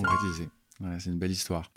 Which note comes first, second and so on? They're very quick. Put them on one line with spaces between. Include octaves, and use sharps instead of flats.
F6 C6 C#6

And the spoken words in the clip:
Concrétisées. c'est une belle histoire.